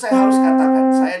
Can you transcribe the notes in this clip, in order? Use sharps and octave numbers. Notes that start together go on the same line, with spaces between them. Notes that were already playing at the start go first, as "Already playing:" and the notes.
C4